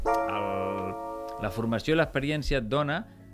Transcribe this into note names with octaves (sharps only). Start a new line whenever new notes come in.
E4 A4 C#5 F5 A#5 D6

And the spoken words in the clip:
el, la formació i l'experiència et dona